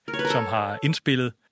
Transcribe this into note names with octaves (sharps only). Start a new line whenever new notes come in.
A#4
C#5
B4
A#4
A4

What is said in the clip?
som har indspillet